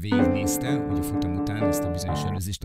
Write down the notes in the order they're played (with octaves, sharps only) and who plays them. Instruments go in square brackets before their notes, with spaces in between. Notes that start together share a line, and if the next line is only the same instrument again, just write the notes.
[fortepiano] B3
D3 C4
D3
D3
D3
D3
D3
D3 D4
D3
D2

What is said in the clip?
végignézte, ugye a futam után ezt a bizonyos előzést,